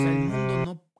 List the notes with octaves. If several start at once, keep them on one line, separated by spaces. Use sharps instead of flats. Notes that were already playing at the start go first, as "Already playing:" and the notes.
Already playing: C#3
C3